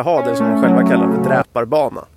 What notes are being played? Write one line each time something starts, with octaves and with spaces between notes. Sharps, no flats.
C#4
A3
F#3
F#3
C#3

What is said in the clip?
ha det som de själva kallar för dräparbana.